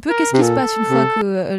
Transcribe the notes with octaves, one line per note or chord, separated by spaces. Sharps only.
A#4
C3
A#2 A4
C3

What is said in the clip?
peu qu'est-ce qui se passe une fois que euh,